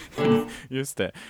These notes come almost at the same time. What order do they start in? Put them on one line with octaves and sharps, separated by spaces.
D3 G2 A#2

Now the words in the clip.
Just det.